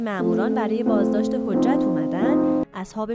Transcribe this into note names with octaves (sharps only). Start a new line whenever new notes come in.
A3 C4 F4
A3 C4 F4
F3 C4 D#4
F3 C4 D#4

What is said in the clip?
معموران برای بازداشت حجت اومدن اصحاب